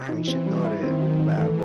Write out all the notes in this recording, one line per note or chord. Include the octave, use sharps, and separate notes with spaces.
E3 D#4
C4
G3
D#3 E4
C4
F#3
E3 D#4
A3